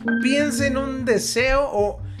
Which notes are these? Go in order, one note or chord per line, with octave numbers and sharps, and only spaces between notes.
A#3 G6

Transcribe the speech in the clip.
piensen un deseo o